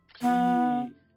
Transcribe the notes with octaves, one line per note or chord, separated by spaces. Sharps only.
B3